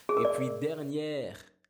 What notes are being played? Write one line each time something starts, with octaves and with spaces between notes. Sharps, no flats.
G#4
A#4
D5